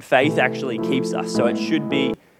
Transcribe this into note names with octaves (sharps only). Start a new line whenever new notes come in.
C3 E3 A3 E4
F3 A3 E4
A2 G#3 B3 E4
E3 A3 E4